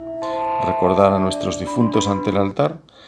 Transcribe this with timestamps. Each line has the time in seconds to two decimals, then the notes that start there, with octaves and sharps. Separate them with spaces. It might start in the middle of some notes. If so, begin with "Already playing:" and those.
Already playing: E4 E5
0.22 C5 A5 C6
0.59 E5
0.95 D4
1.31 D5
1.67 D4 B5
1.81 C6
1.94 B4 B5
2.03 D4